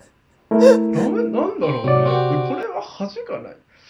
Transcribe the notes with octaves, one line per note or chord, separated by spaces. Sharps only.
A3 E4 A#4
C4
C3 F#3 D5
C4 F#4 G4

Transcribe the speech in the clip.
だダメなんだろうね。えこれは恥がない。